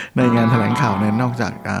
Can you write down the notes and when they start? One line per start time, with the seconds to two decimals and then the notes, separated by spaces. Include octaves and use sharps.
0.20 B1 A2 E3 F#3 B3 F#4
0.37 E3
0.54 D3
0.71 B2
0.87 C3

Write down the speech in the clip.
ในงานแถลงข่าวนั้นนอกจาก